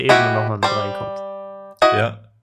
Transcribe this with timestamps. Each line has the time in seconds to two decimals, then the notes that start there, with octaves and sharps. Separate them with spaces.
0.09 G#3 E4 F#4 G4
0.63 G3 C5
1.82 E4 F#4 D#5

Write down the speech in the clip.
Ebene nochmal mit reinkommt. Ja,